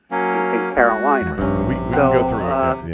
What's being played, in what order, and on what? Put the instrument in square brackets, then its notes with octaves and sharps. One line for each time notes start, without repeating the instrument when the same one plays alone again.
[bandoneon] F#3 A#3 C#4
[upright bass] G#3 [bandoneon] F#4
[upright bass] A#1 F3 [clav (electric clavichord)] G2 C#4 [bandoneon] C3
[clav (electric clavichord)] C4 F#5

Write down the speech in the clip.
in, in Carolina. Right. Well, we we so, can go through. Uh, it.